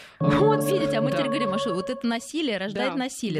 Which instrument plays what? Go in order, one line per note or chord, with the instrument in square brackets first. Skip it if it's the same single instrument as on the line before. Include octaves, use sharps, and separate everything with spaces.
[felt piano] D3 A3 [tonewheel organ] C#5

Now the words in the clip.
Э, вот, видите, а мы да. теперь говорим, а что вот это насилие рождает да, насилие.